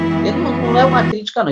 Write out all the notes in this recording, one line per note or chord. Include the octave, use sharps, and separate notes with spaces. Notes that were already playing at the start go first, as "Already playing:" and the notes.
Already playing: F#2 E3 G#3 B3 E4
C#4
F#4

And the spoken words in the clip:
ele não, não é uma crítica, não.